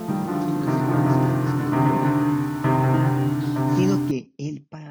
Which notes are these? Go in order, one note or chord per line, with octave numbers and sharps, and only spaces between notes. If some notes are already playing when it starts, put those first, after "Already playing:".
Already playing: F3 A3
D#3 G3
D3 F3
C3 D#3
D3
F3
C3 D#3
C3
D3
D3
C3 D#3
C3
D3
C3 D#3
C3
D#3
D3
D3
C3
D3
D3